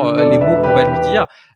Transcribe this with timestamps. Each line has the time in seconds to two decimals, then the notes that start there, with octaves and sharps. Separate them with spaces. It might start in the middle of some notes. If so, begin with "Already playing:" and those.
Already playing: D3
0.17 A4 D5
0.26 E1
0.41 B4 E5
0.56 E1
0.63 G4 B4
0.87 E3 G4 B4